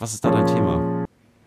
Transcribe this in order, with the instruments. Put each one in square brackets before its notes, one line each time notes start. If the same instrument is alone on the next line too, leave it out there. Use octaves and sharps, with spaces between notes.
[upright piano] A#2 F3 G#3 C#4 C#5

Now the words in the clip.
Was ist da dein Thema?